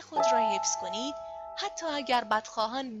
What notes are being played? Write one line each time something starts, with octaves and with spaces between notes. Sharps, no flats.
E5 G#5 A5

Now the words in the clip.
خود را حفظ کنید حتی اگر بدخواهان